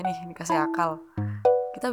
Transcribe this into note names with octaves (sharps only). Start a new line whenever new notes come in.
F#5
E4 A5
G#2
B4 D5 F#5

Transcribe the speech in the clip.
nih dikasih akal. Kita